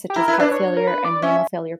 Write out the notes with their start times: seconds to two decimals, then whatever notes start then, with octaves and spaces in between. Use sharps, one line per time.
0.10 G4
0.16 E4 A#4
0.28 E4
0.34 B4
0.40 D4
0.52 C#5
0.77 A#4
0.87 B4
1.05 D5
1.22 C#4 E5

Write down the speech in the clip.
such as heart failure and renal failure